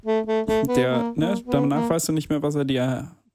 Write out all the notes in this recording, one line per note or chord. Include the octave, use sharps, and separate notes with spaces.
A3
A3
A3
B3
A#3
A#3
B3
A#3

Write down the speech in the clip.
Der, ne, danach weißt du nicht mehr, was er dir